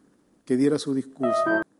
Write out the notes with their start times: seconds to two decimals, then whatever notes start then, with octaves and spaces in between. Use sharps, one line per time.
1.23 D#5 E5
1.46 F#3 A3 E4 G6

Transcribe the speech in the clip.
que diera su discurso.